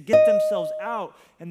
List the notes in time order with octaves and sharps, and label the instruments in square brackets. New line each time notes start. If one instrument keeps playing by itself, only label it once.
[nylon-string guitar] D#5